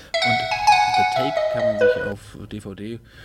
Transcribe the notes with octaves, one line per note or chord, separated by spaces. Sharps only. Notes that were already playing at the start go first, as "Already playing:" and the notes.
E5
F#5
G#5
G#5
F#5
F#5
E5
D#5
D#5
B4